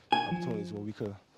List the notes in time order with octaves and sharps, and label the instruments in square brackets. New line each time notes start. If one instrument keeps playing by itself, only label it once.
[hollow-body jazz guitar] G#5
[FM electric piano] F3